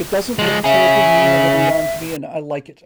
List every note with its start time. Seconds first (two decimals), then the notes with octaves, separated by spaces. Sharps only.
0.39 F3 G#3
0.64 C#4 G#4 E5